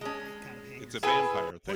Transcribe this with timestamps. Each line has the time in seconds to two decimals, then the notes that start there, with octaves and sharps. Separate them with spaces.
0.01 G#3 C#4
1.03 E4 G#4 A4 B4 G5 G#5